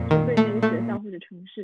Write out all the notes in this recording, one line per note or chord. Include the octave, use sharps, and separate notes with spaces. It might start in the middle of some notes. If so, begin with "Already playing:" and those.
Already playing: F2 A#2
D#3
A3
A3